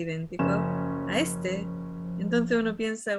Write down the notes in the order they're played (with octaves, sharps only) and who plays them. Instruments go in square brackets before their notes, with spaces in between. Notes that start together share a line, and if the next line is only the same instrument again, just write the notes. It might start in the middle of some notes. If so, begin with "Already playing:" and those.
[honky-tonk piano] F#1 C#4 E7 [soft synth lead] F3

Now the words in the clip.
idéntico a este. Entonces uno piensa,